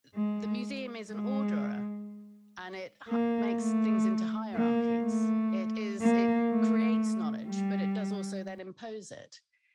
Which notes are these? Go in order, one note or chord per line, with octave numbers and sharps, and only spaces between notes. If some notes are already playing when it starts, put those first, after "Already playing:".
G#3
G#3
A#3
A3
A#3
A3
A#3
A3
G3